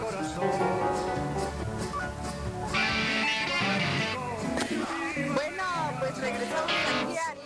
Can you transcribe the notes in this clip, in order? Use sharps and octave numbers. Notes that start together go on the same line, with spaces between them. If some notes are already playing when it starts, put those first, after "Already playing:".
D#3
F#3 G3
F#3 C#4 F4 A#4
C#4 D#4 F#4 G#4
B3 B4
G3
A3 G4
E5 A5
F4
B1 G3
C#3 F3
A3
A#3 C4 E5 G#5
A3 A#3 D4 D#4 F4
E4 G#5 D6
D#3 B3 D4 C#5
E2 A2 C#3 F#5 A5
E6
G#3 C#4 A#4 B4 F5
F2 F#4 C#5 D#5 F#6
D#3 F3 G#3 E4 F4 D5
C3 B3 D4 A4 C5 D5